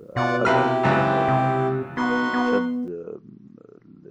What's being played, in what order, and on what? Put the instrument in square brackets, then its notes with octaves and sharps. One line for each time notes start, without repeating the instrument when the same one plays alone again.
[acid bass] B2 [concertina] F4 D5 F#5
[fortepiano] C3 B4 F6 [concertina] A#3 A4 [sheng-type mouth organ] E4 G4
[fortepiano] C#2 F#2 E3 [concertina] C4
[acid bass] C3
[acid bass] B3 [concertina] D#4 F#4 B4 [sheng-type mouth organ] C6
[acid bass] B3